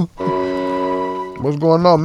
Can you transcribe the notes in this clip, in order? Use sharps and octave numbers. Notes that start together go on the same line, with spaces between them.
F#2 B5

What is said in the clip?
What's going on?